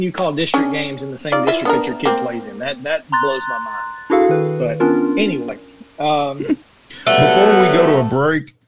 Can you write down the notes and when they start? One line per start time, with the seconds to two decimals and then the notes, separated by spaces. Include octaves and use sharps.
0.54 C#4 D4 G#4
1.32 D#4 F4 D5
1.47 E4 F4 E5
1.65 B3 D4 A#4
2.05 A#3 C4
3.12 A#5 C6 F#6 A6
4.10 D4 E4 F#4 G#4 A4 F5
4.29 D#3 B4
4.80 B3 C#4 D4 F4 A#4
7.07 F#3 G3 A3 B3 F#5